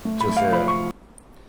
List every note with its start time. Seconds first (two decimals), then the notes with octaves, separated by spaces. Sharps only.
0.05 A3
0.21 B5
0.29 A3
0.37 F5
0.52 F3 B5
0.68 C#6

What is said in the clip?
就是